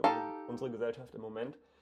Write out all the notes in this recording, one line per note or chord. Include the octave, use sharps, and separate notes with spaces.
D#4 G4 A4 F5 A5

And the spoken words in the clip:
ob unsere Gesellschaft im Moment